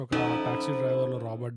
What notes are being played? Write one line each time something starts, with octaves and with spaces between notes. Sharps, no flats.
F3 C#4 D#4 E4 A4 F#5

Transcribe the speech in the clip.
ఒక టాక్సీ డ్రైవర్లో రాబర్ట్